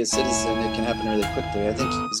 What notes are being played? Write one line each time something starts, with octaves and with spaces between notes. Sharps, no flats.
E1 C2 A3 E4 C#5 G#5
G1 D#2 F5
B3 A4 D#6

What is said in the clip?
a citizen, it can happen really quickly. I think he was